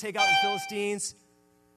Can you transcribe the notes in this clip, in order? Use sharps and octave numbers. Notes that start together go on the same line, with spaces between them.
G5